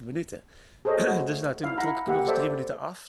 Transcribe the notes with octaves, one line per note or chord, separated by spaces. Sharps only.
G#4 A4 C5 C#5 D#5
A3 F#4
E4 E5 F5
E4 F#5 A#5 B5
A#3 G4 E5 F#5
A4 C5 D5 E5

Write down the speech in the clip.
minuten. dus nou, toen trok ik nog eens drie minuten af.